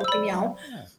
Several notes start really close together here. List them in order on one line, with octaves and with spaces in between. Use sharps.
C5 E6 B5 D5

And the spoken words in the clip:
Opinião. É.